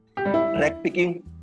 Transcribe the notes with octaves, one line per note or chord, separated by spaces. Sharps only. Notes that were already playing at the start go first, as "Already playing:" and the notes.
G4
G3
E4